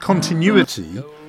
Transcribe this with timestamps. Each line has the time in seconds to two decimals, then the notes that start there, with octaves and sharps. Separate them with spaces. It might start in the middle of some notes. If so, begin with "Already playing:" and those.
0.10 G#2 D#3
0.47 D#3 C4